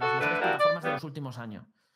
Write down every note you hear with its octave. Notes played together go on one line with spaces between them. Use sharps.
F#4 A4
D3 A3 B4
A#3 C4 D4 E4 F#4 G4
D5
G2 C#3 G3 B3